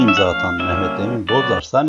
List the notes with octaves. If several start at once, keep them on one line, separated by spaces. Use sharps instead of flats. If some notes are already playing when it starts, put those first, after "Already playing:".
Already playing: F3 A3 C#4
E5
F#5
F5
D3 G3 A#3 C#4 E5
C#3 F#3 B3 D5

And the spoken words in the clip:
imza atan Mehmet Emin Bozarslan